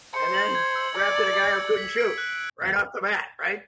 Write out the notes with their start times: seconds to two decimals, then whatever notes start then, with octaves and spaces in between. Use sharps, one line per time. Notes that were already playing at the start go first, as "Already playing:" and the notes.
0.14 C5 C#7
0.34 F#7
0.55 G#6
0.76 E6
0.96 D5 C#7
1.16 F#7
1.36 G#6
1.57 E6
1.78 B6
1.98 D7
2.18 F#6